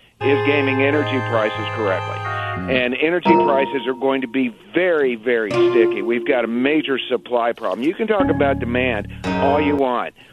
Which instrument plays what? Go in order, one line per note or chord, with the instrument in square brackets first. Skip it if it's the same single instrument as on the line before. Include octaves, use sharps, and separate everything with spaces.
[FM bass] A2 [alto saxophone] G#4 [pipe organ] C5 A5
[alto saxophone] D#4 [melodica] G#4 G5
[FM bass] G#2 [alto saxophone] E3
[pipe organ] F#4 D#5 F5
[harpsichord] C2 A#2 C4 [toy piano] F4 A#5
[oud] D4 F4
[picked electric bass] D1 C#4
[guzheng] F#2 D#4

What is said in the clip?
is gaming energy prices correctly. Hmm. And energy prices are going to be very, very sticky. We've got a major supply problem. You can talk about demand all you want,